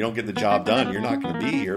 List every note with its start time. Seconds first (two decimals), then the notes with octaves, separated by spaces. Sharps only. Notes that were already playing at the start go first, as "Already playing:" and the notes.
0.08 A#2
0.23 A#2
0.37 D#3 B3
0.51 D#3 C4
0.66 A#3 B3
0.76 C4
0.81 F#3 B3
0.95 A2 A3
1.10 C#4
1.24 E3 B3
1.34 A#3
1.39 G2 A3
1.53 A#3 C#4